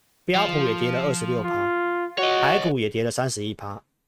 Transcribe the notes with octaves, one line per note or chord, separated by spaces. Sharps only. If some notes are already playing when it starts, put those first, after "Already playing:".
F3
F4
F#4 C#5 D#5